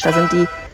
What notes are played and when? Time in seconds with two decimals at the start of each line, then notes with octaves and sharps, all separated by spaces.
0.01 G5
0.07 B4
0.12 E5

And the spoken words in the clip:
Da sind die,